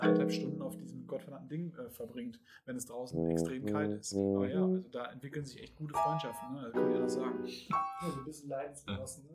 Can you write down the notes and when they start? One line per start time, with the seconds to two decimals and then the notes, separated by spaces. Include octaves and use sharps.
0.02 F3 G#3 D#4 G#4 A#4 B4
3.13 E2
3.63 G#2
4.13 G2
4.53 F#3
5.94 E5 G#5 A#5 D6
6.74 F#3 B3 D#4 G4 G#4 B4
7.71 G5 C#6 E6